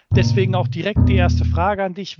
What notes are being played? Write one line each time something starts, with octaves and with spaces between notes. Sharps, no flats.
A2 C3 A#3
E2 A#2 G#3 B3